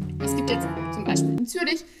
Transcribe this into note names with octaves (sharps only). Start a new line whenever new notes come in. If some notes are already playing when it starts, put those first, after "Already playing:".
Already playing: F2 D3 F#3
C#3
F3
E3
E3
D#3 F#3 A3 C#4 F4